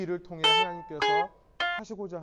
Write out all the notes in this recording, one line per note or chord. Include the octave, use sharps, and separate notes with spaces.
A4
G#4
F4